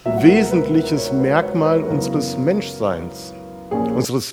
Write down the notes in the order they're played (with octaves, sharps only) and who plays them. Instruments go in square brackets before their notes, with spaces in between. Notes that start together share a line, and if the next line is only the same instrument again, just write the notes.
[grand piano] C#2 B2 F#3 E5
F#5
A#4
A#4
B4
C#5
B4
C#5
B4
A#4
F#2 C#3 E3 B3 A#4
A#1 A#2 A#3 C#4 G#4